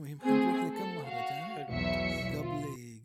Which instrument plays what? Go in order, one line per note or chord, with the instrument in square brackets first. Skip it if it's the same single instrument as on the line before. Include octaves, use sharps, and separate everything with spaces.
[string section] A3 C4 G#4
A4
F#4 F5
B1 E2 F#3 E5 C#7
F4